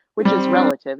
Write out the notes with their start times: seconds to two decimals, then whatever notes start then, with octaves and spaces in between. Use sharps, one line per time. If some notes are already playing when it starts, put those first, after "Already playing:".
0.25 G3 C4
0.55 D4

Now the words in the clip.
which is relative.